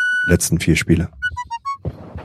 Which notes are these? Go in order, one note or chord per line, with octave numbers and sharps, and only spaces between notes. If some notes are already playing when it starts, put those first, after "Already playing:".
Already playing: F#6
F#6
B5
A#5
C#6